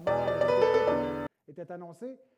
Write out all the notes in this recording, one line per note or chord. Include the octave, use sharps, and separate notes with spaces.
E2 B2 D5
D5
D5
B4
A4
A4
E2 D3 D5